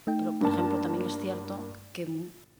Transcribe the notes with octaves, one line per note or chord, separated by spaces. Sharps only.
A3 D#4 G5
G2 A#3 A5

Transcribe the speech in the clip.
Pero, por ejemplo, también es cierto que en